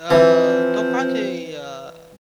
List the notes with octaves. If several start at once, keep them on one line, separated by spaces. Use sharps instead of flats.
E3 F3 C4